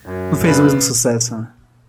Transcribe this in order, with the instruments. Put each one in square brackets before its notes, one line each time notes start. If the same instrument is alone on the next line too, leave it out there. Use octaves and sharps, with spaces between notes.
[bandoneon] F#2
[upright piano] C#3 B4 D5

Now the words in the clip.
não fez o mesmo sucesso, né?